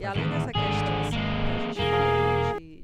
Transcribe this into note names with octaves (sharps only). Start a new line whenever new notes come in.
D1 E2 D#3 C4
G#1 G#2 D3 G#4
G#3 A#3
E1 E2 A#3 G#4